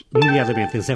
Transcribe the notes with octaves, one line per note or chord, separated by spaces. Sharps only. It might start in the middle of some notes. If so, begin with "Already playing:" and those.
A4
A5
G5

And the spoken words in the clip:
nomeadamente em Zé